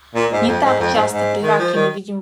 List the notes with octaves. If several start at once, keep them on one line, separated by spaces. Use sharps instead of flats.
A#2
G#2
F2
G#2
F2
G#2
G#2
D#3
F3
D#3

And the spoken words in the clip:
Не так часто при раке мы видим